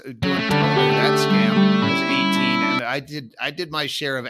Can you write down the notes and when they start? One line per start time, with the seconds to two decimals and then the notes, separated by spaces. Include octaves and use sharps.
0.23 F#3 C#4
0.37 A3
0.50 D3 G3
0.63 A3
0.76 B3 G4
0.90 A3
1.02 G4
1.29 G3
1.56 G3
1.82 C#4 E4
2.09 C#4
2.35 D4
2.62 D4